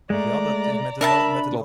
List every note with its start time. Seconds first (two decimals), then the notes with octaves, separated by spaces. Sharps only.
0.10 G#3 A3 D5 A#5
1.01 D4 A#4 E5 A5 B5